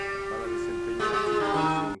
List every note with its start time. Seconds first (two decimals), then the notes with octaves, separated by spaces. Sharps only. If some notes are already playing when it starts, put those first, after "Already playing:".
Already playing: G3 G4
0.45 F4
0.99 G#3 G4
1.13 G#3 G4
1.27 G#3 F4
1.40 G3 D#4
1.53 D#3 D4
1.65 D#4
1.76 D4